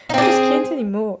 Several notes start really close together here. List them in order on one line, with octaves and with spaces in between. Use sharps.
D#4 C4 D4 G#4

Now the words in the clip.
I just can't anymore.